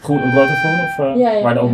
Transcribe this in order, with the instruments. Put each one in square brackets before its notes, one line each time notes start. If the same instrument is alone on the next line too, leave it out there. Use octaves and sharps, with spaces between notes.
[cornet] G5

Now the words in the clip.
Groen, rood of groen? Of eh, Ja, ja, waren er ook ja.